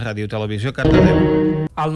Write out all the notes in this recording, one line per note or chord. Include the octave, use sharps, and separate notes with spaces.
D#3
F#3
D#3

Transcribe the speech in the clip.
Ràdio Televisió, Cardedeu. El